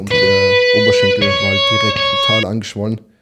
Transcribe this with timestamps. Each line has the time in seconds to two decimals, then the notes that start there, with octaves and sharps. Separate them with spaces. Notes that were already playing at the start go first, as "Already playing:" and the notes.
0.11 B4
1.22 C#5
1.96 C#5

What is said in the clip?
und der Oberschenkel war halt direkt brutal angeschwollen,